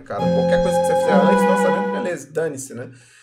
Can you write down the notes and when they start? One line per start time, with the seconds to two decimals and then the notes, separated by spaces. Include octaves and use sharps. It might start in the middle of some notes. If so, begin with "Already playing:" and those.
0.19 F1 C5 G#5
1.07 F#3 G3 B4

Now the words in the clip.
cara? Qualquer coisa que você fizer antes do lançamento, beleza, dane-se, né?